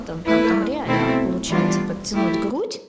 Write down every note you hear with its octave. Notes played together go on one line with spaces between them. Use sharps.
A3 E4 B4
B2 A3 C4 E4 A4
E3 G3 B3 D4 F4
A3 E4 G4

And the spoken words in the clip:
там, там, да. там реально получается подтянуть грудь